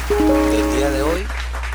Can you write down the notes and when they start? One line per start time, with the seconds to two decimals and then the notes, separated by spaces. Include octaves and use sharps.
0.10 G#4
0.20 D#4
0.29 C#5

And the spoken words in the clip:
del día de hoy.